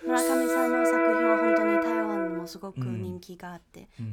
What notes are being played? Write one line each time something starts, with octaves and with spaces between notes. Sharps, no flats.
E4 B4